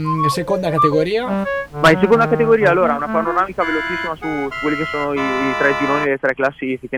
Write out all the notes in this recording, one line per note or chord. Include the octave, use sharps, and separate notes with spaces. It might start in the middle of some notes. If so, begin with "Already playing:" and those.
C6
C#6
C5
C#5
D5
D6
C5
G3
C#5
D3
F#3
D#3
D3
A#3
A3
F4
E4 F4 F5 F#6
G#4 F#5
E5 C6 F6
G#3 F4 B5 D6 E6